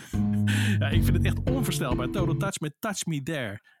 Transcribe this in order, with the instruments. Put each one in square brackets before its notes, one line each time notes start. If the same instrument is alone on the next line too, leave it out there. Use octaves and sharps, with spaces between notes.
[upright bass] G#2
F#1 D2
D3 F4
B3 E4
D3 E4